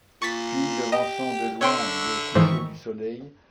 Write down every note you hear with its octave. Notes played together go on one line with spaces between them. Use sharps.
A#2 C#6 A6 B6
G4 D#5
D3 C#5 E5 G5 C6 C#6
G#2 D#3 E3 C5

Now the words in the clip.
Puis, devançant de loin le coucher du soleil,